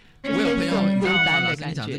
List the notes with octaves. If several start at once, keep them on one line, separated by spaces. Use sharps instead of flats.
C#4
G3
F#5